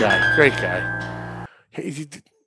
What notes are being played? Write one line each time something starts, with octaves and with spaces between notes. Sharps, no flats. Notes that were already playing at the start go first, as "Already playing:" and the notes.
Already playing: A#1 A#2 G3 G#6
G#6
G6